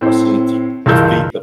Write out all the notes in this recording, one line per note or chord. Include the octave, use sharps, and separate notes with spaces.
A2 C4
C#2 G2 E3 A#4 E6 G6